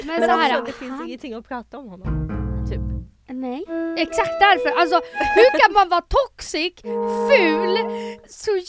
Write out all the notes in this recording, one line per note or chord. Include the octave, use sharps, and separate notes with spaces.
A#3
F1 A#1 D#3
B1 F2 G#2
E4
E5
B4
G#5
G#3 A#4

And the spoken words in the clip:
Men, Men så här, också det finns han- ingenting att prata om honom. Typ. Nej. Exakt därför. Alltså hur kan man vara toxic, ful, så